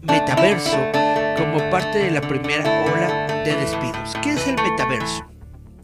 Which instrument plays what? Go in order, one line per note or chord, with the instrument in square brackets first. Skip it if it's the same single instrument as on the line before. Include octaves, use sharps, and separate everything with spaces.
[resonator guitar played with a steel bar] A3 D4
D3
E4
D3
E4
A3
A3 D4
A3
D3
A3
A3
D3
D3
D3
A3 E4
D3
A3
A3
E3
A2
A2
A2
E3 B4
A3
A3
E3